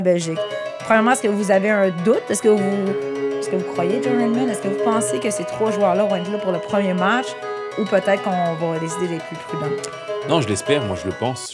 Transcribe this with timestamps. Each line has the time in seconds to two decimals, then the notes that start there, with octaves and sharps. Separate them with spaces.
0.21 E3
0.36 G#3
0.51 C#5
0.65 E4
0.80 E3
0.96 G#3
1.10 C#5
1.24 E4
1.40 E3
1.53 B3
1.68 C#5
1.83 F#4
1.98 E3
2.13 B3
2.27 C#5
2.43 F#4
2.57 C#3
2.72 E3
2.86 C#3
3.02 C#4
3.15 C#3
3.31 E3
3.45 C#3
3.59 C#4
3.75 C#3
3.90 E3
4.04 C#3
4.19 G#3
4.34 C#3
4.48 E3
4.62 C#3
4.78 G#3
4.92 B2
5.07 G#3
5.21 B2
5.37 B3
5.52 B2
5.66 G#3
5.80 B2
5.95 B3
6.10 G#3
6.25 E4
6.39 G#3
6.54 B4
6.69 G#3
6.84 E4
6.98 G#3
7.13 B4
7.27 B3
7.42 G#4
7.57 B3
7.71 C#5
7.86 B3
8.02 G#4
8.17 B3
8.32 C#5
8.45 B3
8.60 E4
8.75 B4
8.90 G#4
9.04 B3
9.19 E4
9.35 B4
9.49 G#4
9.64 C#3
9.78 E3
9.93 E4
10.08 G#3
10.22 C#3
10.37 E3
10.51 E4
10.66 G#3
10.81 E3
10.96 C#4
11.11 B4
11.25 F#4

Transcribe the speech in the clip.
Belgique. Premièrement, est-ce que vous avez un doute? Est-ce que vous, est-ce que vous croyez, John Redman? Est-ce que vous pensez que ces trois joueurs-là vont être là pour le premier match? Ou peut-être qu'on va décider d'être plus prudent? Non, je l'espère, moi je le pense.